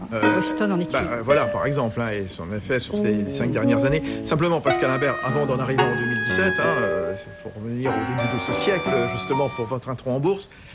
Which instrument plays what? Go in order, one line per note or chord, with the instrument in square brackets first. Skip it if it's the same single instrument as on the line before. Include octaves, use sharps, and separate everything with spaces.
[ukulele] D#4 B4 D#5
D5
[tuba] G#3
C#3
C#4
A2
[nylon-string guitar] F4 [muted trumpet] D#5 [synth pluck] E5 F#5
[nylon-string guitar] D2
[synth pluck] F#4 G#4 A#5 [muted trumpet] G#5
[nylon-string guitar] F#2
G4 D5
[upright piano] F#2 C4
[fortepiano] D5 [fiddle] D6
[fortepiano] D#2 B3 D4
[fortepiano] F#2 F#4 [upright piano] E5
[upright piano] A#5